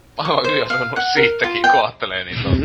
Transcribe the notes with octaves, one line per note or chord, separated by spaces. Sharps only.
C#6
C5
F5
F#5
A#4
F4
G5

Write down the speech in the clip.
Aivan hyvin olisi voinut siitäkin, kun ajattelee niin tuon Mm.